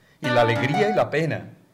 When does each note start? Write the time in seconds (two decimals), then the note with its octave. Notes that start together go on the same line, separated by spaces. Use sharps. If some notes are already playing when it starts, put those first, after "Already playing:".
0.24 D4
0.55 C#3
0.74 F#5